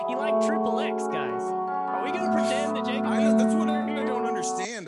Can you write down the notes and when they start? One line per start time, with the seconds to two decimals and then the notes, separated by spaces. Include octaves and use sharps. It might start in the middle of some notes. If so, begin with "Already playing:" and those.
Already playing: F#3 E4 G#4
0.12 A3
0.32 F#4
0.51 F#3
0.71 F#3
0.90 C#4
1.10 F#4
1.29 F#3
1.48 F#3
1.67 C#4
1.87 B3
2.06 A2
2.26 A2
2.45 F#3
2.65 B3
2.84 A2
3.03 A2
3.23 F#3
3.42 F#4
3.62 F#3
3.81 A4
4.01 B3
4.20 F#4
4.40 F#3